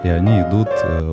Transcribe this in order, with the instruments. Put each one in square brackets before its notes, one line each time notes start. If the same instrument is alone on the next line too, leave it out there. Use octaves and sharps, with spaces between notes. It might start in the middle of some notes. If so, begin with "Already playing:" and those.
Already playing: [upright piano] F#2 D3 F#3 F5
D#5 F5
C#5
C5 D5